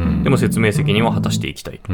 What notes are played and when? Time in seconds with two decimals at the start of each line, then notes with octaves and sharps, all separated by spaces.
0.05 C2 F3 A3
0.75 D3 E3 F#3 G3
0.97 A2 E3 G#3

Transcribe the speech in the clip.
でも説明責任は果たしていきたいと。